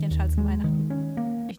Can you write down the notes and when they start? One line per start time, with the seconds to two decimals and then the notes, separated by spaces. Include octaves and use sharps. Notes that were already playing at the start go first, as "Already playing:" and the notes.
Already playing: D#3
0.11 D#2
0.38 G#3
0.64 D#3
0.90 C#4
1.17 A#3